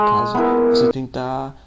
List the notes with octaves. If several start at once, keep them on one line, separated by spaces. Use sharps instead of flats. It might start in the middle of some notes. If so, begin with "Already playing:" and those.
Already playing: G#3
B3 E4 A#4